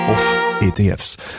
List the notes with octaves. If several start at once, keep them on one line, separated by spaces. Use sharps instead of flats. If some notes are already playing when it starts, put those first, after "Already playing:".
Already playing: F3 A#3 G4
A#4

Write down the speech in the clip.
of ETF's.